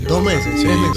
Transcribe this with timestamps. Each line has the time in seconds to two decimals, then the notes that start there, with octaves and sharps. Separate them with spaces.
0.06 G#4
0.24 C7
0.46 D4
0.67 C6